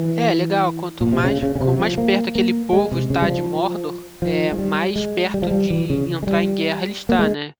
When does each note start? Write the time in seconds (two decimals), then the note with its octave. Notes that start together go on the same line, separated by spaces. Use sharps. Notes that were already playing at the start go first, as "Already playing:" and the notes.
Already playing: E3
1.01 A#2
1.13 C3
1.24 C#3
1.43 C#3
1.56 C#3
1.60 C3
1.80 F3
1.98 A#3
2.35 A#3
2.73 G#3
2.92 C3
3.10 C#3
3.22 G3
3.29 F3
4.22 F3
4.52 G#3
4.59 G3
4.96 G#3
5.34 G3
5.42 F3
5.51 G3
5.70 E3
5.90 C#3
6.23 G#3
6.27 G3
7.09 A#3
7.19 G#3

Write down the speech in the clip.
É, legal. Quanto mais, quanto mais perto aquele povo está de Mordor, é, mais perto de entrar em guerra ele está, né?